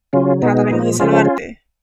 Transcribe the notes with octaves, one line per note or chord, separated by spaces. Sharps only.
C#3 F#3 C#4 F4
B2 G#3 B3 D#4
A#2 F3 G#3
C#3 F3 G#3 C#4 F4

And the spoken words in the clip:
trataremos de salvarte.